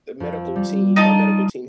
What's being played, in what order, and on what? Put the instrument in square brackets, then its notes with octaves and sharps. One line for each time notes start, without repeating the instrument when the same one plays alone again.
[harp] F2
G3
[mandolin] D#4 F4 A5